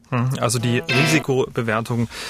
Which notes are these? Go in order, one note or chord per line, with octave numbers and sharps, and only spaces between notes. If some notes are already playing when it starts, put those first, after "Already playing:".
E3
B2 A#3 E4 C5 E5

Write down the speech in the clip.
Mhm. Also die Risikobewertung